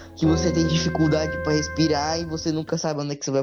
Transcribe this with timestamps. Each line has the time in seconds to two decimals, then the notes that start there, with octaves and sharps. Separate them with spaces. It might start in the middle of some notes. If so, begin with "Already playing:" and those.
0.24 E2 F#3 C5